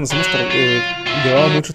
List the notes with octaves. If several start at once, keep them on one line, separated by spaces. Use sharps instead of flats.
F#3
F4
F4 E5
F#3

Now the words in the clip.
nos hemos eh, llevado mucho